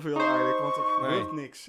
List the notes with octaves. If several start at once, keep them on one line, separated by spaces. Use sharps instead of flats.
D#4 C5 C#6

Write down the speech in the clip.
veel eigenlijk, want er Nee. gebeurt niks